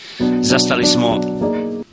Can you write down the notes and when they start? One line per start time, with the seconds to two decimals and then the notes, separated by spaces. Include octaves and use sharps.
0.19 B2 F#3 B3 D4
0.50 B2 F#3 B3 D4
0.80 B2 F#3 B3 D4
1.10 B2 F#3 B3 D4
1.41 A#3 D#4 G#4 D5